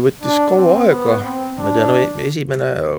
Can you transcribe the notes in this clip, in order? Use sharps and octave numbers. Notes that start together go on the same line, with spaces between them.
D4
C4
B3
C4
D4